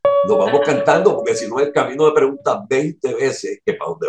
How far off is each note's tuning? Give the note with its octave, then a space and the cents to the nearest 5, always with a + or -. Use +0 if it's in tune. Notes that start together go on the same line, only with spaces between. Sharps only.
C#5 +35